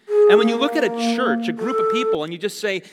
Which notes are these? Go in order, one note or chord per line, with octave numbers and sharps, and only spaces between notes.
G#4
A#3
A4